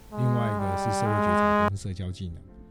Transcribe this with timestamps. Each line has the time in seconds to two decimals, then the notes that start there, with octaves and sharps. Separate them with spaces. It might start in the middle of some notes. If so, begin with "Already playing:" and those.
0.13 G#3
0.59 G3
1.06 G#3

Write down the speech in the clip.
另外一个是社会觉察跟社交技能，